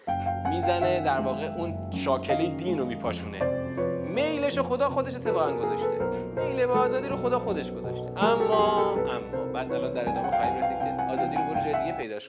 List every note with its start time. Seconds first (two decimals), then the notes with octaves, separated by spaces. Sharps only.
0.07 F#1 F5 G5
0.26 F5 G5
0.44 F#2 F#5 G#5
0.63 F5 G5
0.81 D#3 E5 F#5
1.18 G#3
1.55 F#1
1.93 F#2
2.29 D#3 D#5 F5
2.67 G#3
3.04 F2
3.40 C3 C5 D5
3.77 F3 B4 C#5
4.14 A#3
4.52 F2
4.89 C3
5.25 F3 A4 B4
5.44 G#4 A#4
5.63 A#3 G#4 A#4
5.81 A4 B4
6.00 B1 A#4 C5
6.37 B2 A#4 C5
6.74 G3 A4 B4
7.10 B1
7.48 B1
7.84 B2
8.21 G3 G#4 A#4
8.40 G4 A4
8.52 G4
8.58 B1 G#4
8.77 G4 A4
8.96 C2 A4 B4
9.33 C3 A#4 C5
9.69 E3 B4 C#5
10.06 C2 G#5
10.16 G5
10.24 F#5
10.32 F5 G5
10.43 C2 F#5 G#5
10.62 F5 G5
10.80 C3 F5 G5
10.99 F#5 G#5
11.17 E3 F5 G5
11.36 F#5 G#5
11.54 C2 F5 G5
11.73 E5 F#5